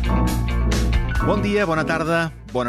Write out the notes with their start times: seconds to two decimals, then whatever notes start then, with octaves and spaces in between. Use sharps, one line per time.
0.09 B1 A2 F#3 B3 D#4 A5 C#6
0.66 A2 E3 G#3
1.11 F#6
1.20 A1 G#2 F#3 B3 D#4 C#6 E6
1.76 C#2 C#3 G#3 B3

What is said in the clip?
Bon dia, bona tarda, bona